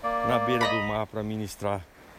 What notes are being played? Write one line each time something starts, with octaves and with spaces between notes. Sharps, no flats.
A#3 D5
D#5 A#5 B5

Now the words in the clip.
na beira do mar para ministrar